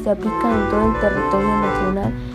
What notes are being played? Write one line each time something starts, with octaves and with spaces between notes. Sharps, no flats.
F#3
E3 A4 C5
G4 B4
A4 C5
B4 D5
C3
D3 A4 C5
A4 C5
G4 B4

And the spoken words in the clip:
se aplica en todo el territorio nacional